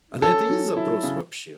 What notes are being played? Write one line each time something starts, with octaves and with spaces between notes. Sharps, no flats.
C#4 A4
F#3
E4
C#3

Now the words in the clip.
А на это есть запрос вообще?